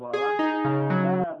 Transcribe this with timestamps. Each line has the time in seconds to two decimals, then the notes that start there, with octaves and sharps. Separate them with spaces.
0.13 G#4
0.39 D#4
0.65 C#3
0.90 F#3